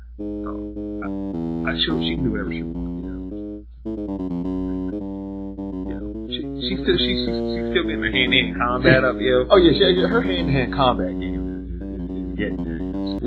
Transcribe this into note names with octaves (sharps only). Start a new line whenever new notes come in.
G#2
G#2
G2
E2
E2
F2
E2
F2
F#2
G#2
A2
G#2
G2
F#2
F2
F#2
G#2
G2
G2
F#2
G2
G#2
A2
B2
C#3
B2
C3
C#3
C3
B2
A#2
A2
G2
F#2
F2
F#2
G2
G#2
G2
F2
F2
F2
F#2
F2
F#2
G2
F2
F#2
F2
F#2
F2
E2
F#2
G2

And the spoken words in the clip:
dog. I, I sure she can do whatever she wants, yo. Get rid of night stick. Yo, she she still she she she's still getting her hand to hand combat up, yo. Oh yeah, she, her hand to hand combat game is, is, is, is getting there. You know what I'm saying?